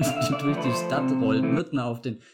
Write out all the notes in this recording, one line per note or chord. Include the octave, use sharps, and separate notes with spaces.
D3 E5
F5
E5
D5
F3 A3
B4
C5
C3
E3 A3